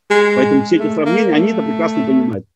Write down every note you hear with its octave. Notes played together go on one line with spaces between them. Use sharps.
G#3
A3
A#3
A3